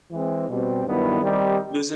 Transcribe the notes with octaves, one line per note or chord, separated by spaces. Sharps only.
E3 G#3 C4
B2 G3 C4
G2 D#3 F#3 B3 E4
D#3 G3 C4 D#4 G4